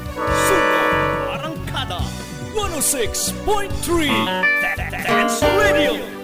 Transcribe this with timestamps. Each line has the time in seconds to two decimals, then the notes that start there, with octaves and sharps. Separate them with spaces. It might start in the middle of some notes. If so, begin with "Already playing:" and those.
0.18 D#4 A4 B4 C#5 D5
4.09 A2
4.26 F#3
4.43 D5
5.08 G#3 A#3
5.42 D4 G4 A#4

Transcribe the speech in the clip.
Sulong Arangkada 106.3 Da- Da- Dance Radio